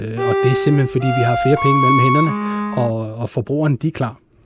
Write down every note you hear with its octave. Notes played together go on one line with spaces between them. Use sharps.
G4
F5
C#6
G#3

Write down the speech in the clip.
og det er simpelthen, fordi vi har flere penge mellem hænderne, og, og forbrugerne, de er klar.